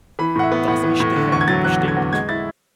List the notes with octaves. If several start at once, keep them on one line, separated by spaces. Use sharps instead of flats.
E3 B5
A2 F#5
E5
B3
A2 F#5
E3
A2
D3
E2 C#6
G#6
F#3 A6
E2 F#6
D3
G#6
E2
G#3 G#6
E4 A6